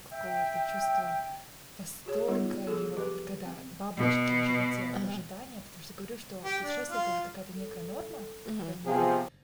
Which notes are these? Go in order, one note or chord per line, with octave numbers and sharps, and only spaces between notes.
E5 G5
F#4 G#4 C#5
G3 B3 D#4 F4
F3 F#3 G#4 A4
G4 B4
C4
B2
G4
D4
F4
A4
C3 F3 B3 G#4